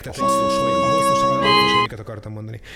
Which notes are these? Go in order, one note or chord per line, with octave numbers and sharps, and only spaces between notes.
C2 C#5
C2 G#4 B5 C6